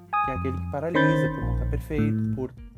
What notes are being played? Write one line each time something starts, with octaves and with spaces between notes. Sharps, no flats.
G#5 D#6
F2
D#3 C#4 C5 B5 G6 A6
A#1
A2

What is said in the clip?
que é aquele que paralisa por não estar perfeito, por